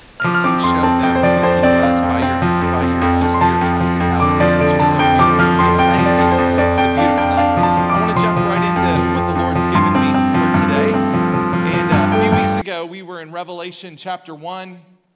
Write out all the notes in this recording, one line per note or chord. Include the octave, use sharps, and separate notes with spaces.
F6
F3 D6
F6
C4 D6
F2 C6
C4 A5
F2 G5
C5
F3 D5
F2 C5
C4 D5
C4 F5
F2
C4
F3
F2
C4
F2
F2
C6
F3 A5
F2
F3
F2
D3 D6
F3 D5
D3 D5
D3 A5
F2 G5
F3 D6
F3 F6
F2 C6
F2 G5
F3
D5
F2
C5
F2
F2 D5
F2 G5
D4 F5
F2 G5
D4 F5
F3
A5
F3
D6
F3
F3 C6
F3
F3
F2
F3
F2
F2
F3
G2 C6
C4
C4
F3
G2
A3
C4
F3
F3
F3
F3
G2
A3 G5
G2 G5